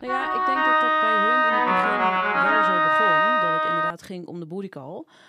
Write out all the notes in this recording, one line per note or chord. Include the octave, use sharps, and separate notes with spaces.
F#4
D#4
F#4
D#4
B3
F#3
G#3
F#3
F#3
G#3
C#4
D#4